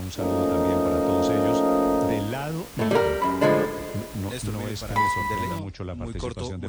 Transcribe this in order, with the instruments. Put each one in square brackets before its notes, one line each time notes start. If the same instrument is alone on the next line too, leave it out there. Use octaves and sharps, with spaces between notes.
[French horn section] F3 A3 A#3 C#4 D#4
[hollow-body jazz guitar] A2 A3
G3 A#4
F#2 B5
A2 D3 D#3 F3 G#3 D4
[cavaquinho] B5